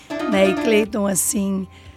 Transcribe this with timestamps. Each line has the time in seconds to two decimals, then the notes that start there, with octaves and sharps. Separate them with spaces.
0.10 D4 E4
0.19 D#4 F4
0.32 D4 E4
0.44 D#4 F4
0.57 D4 E4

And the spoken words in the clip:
Né? E Cleiton, assim,